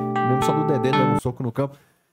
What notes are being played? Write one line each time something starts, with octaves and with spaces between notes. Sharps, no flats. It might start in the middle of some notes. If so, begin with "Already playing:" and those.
Already playing: B2 A3 D4 G4
G4
A4
D3 G3 D4 A4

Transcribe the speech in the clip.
não lembro só do Dedé dando um soco no campo.